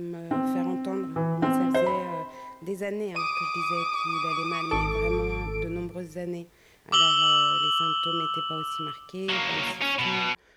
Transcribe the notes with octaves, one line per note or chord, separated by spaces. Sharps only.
C4
E3
C4
C5
B5
D6 D#6 D#7
G#1 A4 D7
D6 E6 F#7 G7
F#3 A#3
C#4
B2